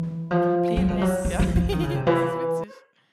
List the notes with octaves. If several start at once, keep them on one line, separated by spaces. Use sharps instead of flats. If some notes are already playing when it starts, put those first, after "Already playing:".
Already playing: E3
F3
F#3
F3
F#3
F3
F3
F3
D#3
C#3
C3
E3